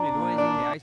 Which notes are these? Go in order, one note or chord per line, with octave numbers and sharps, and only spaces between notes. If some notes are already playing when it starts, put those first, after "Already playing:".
Already playing: D4 A#5 D6
A#2
D4